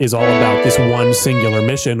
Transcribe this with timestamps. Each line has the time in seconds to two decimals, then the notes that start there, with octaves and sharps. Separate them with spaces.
0.19 B3 E4 A4 C#5
0.56 D5
0.93 B4
1.30 C#5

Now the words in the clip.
is all about this one singular mission